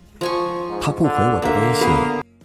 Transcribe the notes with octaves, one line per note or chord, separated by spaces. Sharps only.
F3 G#5 C#6
G#2
D3
D3 A#3 E5
B3 G#4 B4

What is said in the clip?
他不回我的微信，